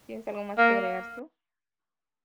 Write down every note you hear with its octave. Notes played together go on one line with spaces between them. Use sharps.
A#3